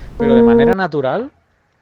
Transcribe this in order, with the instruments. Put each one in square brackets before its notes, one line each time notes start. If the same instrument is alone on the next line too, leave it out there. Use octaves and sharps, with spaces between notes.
[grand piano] A#3